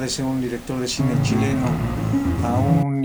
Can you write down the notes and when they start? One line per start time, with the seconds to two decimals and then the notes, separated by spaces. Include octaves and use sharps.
0.99 C#3
1.13 A1
1.30 A2
1.47 F#1
1.63 D#1
1.78 A#1
1.96 A1
2.13 C#4
2.25 E2
2.37 F#2
2.53 G#2
2.68 E3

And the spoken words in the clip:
de ser un director de cine chileno a un